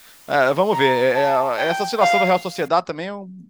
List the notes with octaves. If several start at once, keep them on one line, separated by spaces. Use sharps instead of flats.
A#5
A5
G5
F5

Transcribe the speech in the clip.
é, vamos ver. É, é essa situação da Real Sociedade também eu,